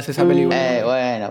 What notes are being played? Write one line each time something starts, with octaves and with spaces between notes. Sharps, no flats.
F3